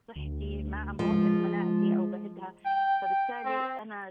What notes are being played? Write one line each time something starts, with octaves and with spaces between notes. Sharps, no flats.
D2
F3 G#3
G5
G5
C4